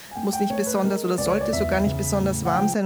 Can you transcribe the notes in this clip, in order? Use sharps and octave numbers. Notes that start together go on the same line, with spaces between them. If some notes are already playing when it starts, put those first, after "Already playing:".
G#5
A3 G5
G5
A3 C#5
B4
G#3 A#4
C#2 D5
C#5
D5
E2 E5
C#3
A2
F#5
F3 G5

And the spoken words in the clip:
muss nicht besonders oder sollte sogar nicht besonders warm sein.